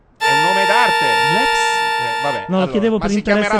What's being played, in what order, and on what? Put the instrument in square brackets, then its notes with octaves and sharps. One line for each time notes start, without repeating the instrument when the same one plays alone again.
[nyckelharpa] A#4 A5